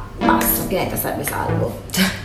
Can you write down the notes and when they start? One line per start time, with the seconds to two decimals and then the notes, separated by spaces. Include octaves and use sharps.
0.21 G3 A#3 E4
1.48 A2 E3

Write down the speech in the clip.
basta, il pianeta sarebbe salvo.